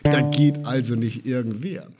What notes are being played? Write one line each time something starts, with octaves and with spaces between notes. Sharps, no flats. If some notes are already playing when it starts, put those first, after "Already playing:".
D3